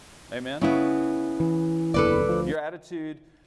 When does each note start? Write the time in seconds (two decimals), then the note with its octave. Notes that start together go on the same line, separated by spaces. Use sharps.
0.61 C#3 B3 C#4 E4
1.40 E3
1.94 F#1 E2 D3 A4 B4 D5
2.26 D2 F3